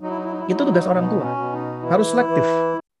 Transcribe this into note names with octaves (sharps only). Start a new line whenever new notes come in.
F#3 D#4
E4
D#4
E4
D#4
E4
F#3 D#4
E4
D#4
E4
D#4
B2 D#4
C#4
B2
D#4
E3 E4
E3